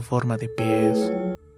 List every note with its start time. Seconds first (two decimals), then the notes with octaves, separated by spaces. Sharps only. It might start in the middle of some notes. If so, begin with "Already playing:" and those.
0.20 A4
0.58 A3 E4 G#4 B4 C#5 G5
1.01 F#3 F4 C#5